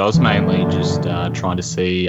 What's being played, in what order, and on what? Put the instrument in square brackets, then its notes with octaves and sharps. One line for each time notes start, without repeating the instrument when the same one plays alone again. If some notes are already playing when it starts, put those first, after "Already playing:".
[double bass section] F#2 A#2 D3 [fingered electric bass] E3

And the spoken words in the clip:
I was mainly just uh, trying to see